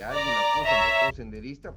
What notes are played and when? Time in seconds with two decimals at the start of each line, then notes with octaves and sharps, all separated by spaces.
0.11 D5 A#5
0.64 C#5 E5 A#5